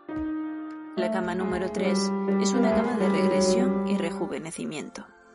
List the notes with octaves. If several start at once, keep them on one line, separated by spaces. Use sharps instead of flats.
D#4
A3
G#3
F#3
G3
G3
A#3
A3
G#3
G#3
G3
F#3
F#3
F#3
G3